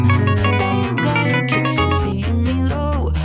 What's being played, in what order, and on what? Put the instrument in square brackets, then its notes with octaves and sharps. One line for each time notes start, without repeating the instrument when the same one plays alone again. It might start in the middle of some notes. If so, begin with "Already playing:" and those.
Already playing: [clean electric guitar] B2
[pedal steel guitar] C#5
[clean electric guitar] G#3
[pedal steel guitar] C#5
[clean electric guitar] B3 [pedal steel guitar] C#5
[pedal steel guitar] B4
C#5
[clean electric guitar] B2
[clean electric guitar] E3 [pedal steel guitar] B4
[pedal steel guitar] A#4
[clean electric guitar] B3
[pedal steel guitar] B4
[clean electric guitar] D#4 [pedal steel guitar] D#5
[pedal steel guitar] C#5
[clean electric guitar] G#4 [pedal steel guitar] C#5
[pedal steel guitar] C#5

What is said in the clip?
There you got your kicks from seeing me low.